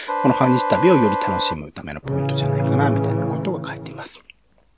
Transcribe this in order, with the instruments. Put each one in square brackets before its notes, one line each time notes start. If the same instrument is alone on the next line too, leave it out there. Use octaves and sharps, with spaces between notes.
[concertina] D4 B4 C5
[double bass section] A2 C#3 E3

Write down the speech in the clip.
この半日旅をより楽しむためのポイントじゃないかな、みたいなことが書いています。